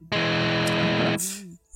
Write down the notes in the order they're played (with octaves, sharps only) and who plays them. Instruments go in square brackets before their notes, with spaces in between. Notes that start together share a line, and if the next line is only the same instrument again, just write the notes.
[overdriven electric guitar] E3 G#3